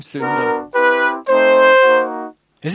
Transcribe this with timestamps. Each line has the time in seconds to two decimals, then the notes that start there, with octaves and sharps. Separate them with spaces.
0.20 B3 D4 F#4 A#4
0.74 C4 E4 G4 B4
1.28 A3 C4 D#4 C5
1.82 A#3 D#4 F#4